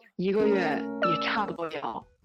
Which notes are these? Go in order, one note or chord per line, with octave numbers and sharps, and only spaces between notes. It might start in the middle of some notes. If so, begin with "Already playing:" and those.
A3 C#4 A#4
D5 E6